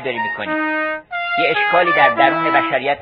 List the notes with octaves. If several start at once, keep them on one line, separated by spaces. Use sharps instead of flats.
A#5
D#4
F5
G#4
D5
E4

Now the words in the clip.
داری می‌کنی. یه اشکالی در درون بشریت